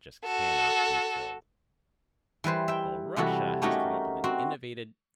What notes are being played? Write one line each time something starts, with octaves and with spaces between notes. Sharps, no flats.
F#4 A4
E3 G3 B4 C5
E5 G5
C3 E3 G3 E4 F#4 A4
A3 C#4 D#4 F#4 G4 A#4
C4 F#4